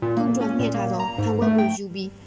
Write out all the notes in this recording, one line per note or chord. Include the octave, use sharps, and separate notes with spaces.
A#2
A#3
C#4
A#2
A#3
A#5
G#2
A3
G5